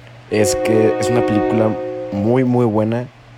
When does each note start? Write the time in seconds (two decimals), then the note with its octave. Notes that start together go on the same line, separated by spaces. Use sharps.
0.34 D#4 F#4 C5